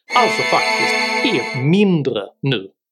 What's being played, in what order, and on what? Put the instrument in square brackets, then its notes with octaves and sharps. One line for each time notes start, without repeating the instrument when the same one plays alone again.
[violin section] A3 B3 A5 C7 C#7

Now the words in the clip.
alltså faktiskt är mindre nu